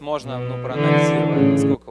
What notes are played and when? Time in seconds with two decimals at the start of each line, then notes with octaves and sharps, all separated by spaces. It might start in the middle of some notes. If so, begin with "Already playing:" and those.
0.23 B2
0.73 D3 E3
1.33 A2 C#3